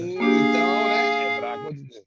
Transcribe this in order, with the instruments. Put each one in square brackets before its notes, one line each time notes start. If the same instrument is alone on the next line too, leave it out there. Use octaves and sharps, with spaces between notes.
[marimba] A#3 D4 G4 [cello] G#4 [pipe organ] F5